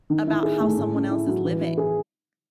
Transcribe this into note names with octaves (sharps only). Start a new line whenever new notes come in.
D#3
E4
G#4
A3
A2
C#4
E4
F#3
E3
E4
G#4